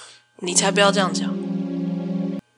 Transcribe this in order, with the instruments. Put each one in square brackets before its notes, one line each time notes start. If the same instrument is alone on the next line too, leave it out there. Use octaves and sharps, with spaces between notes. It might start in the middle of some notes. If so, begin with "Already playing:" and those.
[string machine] F3 G3 C#4